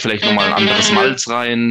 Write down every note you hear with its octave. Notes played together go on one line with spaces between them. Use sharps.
G#3
G#3
G3
G#3
A3
G#3
G3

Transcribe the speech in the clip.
vielleicht nochmal ein anderes Malz rein,